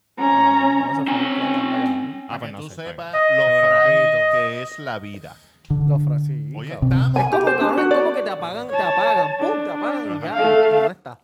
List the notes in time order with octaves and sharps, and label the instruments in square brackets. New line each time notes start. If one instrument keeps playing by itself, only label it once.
[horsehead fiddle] C#4 A#5
[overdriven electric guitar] C4 G#5 [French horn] C#4
[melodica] D#5
[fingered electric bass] D3
C3
[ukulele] G#5
G4
C5
D4
F#4
D5
[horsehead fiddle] C#5 A5
D4
A3 F5